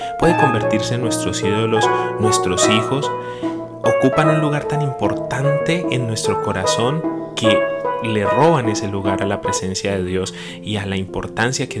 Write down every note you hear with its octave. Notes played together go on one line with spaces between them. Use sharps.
D#4 G#5
A5
G#4 G#5
C#5
D#4
A4
G#5
F#4 B4 F#5
F#4
D#5
E4 F#4 E5
B4
E4
C#5
E5
E4 D#5
A4
E4
C#5
E4
A4
B4 D#5
E4
E4 C#5
B4
B4 D#5
E4
E4
B4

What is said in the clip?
puede convertirse en nuestros ídolos nuestros hijos. Ocupan un lugar tan importante en nuestro corazón que le roban ese lugar a la presencia de Dios y a la importancia que